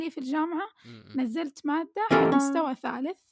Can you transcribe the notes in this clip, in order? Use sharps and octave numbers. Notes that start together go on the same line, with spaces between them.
E3 C#4 F4 G4 A4 A#4
C#4